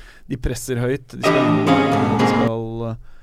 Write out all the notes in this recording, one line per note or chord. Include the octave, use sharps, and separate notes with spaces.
E3 D4 G4 C#5 D#5 E5
C4 C#4 G#4 F5
D2 G#2
B2 A#3 C4 G#4